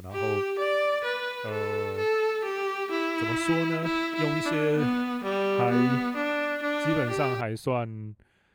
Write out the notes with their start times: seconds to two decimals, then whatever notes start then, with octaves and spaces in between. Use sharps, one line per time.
0.12 G4
0.58 D5
1.04 B4
1.51 A4
1.98 A4
2.44 G4
2.91 E4
3.84 E4
4.15 E4
4.46 D4
4.77 B3
5.23 G3
5.69 B3
6.17 D4
6.63 D4
7.10 G4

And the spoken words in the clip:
然后，呃，怎么说呢？用一些还基本上还算。